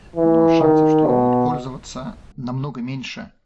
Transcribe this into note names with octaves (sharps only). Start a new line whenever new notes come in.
E3
D#3
B2